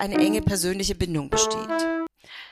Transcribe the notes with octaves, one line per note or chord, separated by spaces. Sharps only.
F#3 D#4
A3 A4
E4